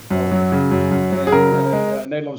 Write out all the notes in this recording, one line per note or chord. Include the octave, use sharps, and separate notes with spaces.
F#2
F#3
C#3
F#2
F#2
F#3
G#4
C#3 A#4
C#3
G#3